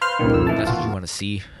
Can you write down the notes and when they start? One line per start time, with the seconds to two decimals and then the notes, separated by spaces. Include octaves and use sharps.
0.01 B4 C5 F5 C6 F6
0.19 C#2 G2 A#2 D#3
0.33 F2 E6
0.47 A2 E3 A5
0.67 F4 F#4
0.79 D#2